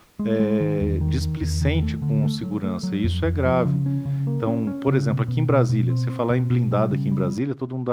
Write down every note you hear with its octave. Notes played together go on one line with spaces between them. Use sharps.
G#3
G#3
D#3
E2
D#3
D#3
E2
D#3
A3
D3
A3
F#3
A3
F#3
F2
F2
F3
C#3
C#4
C#3
A#3
C#4
C#4
C#3
B2
B2
B2
B2
C4
C4
B2
B2
G3
C#3
G3